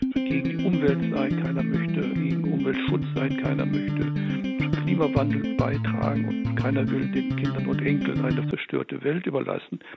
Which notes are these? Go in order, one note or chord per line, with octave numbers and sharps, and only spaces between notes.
C4
C4
E3
E3
C4
C4
E3
A3
D4
E3
E3
A3
E3
G3
C4
E3
E3
G3
C4
C4
D3
D3
C4
C4
D3
G3
D4
D3
D3
G3
C4
C4
D3
D3
C4
C4
A2
A3
C4
A2
A2
A3
A2
A3
C4
A2
A2
A3
C3
G3
C4
C3
C3
G3
D3
G3
C4
D3
D3